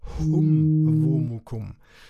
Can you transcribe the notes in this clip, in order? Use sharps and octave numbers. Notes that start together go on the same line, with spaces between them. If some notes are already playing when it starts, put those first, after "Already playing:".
D#3